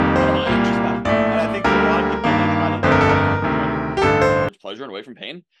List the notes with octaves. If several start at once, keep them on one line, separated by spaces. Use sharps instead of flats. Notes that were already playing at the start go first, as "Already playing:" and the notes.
Already playing: F1 F2 D#3 G3 A#3
C5
C2 A#2 G3 A#3
A#1 A2 A3 D5
D2 D3 G3 A#3 A#4
G2 D#3 A#3
G1 F2 D3 A3 C5
A#4
A4
A#4
D2 C3 D#3
G4
A1 G2 D3 A4
C5